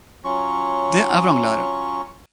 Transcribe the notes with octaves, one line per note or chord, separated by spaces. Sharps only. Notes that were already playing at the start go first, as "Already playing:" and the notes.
F#3 C#4 F4 C#6